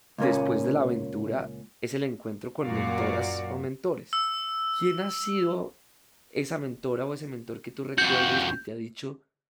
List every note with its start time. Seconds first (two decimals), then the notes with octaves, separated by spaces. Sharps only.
0.18 C#2 A#2 A#3 C#4
2.63 F#2 A#2 F#4 D5 F5
4.13 E6
7.98 F2 F#4 G6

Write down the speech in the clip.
después de la aventura es el encuentro con mentoras o mentores. ¿Quién ha sido esa mentora o ese mentor que tú recuerdes que te ha dicho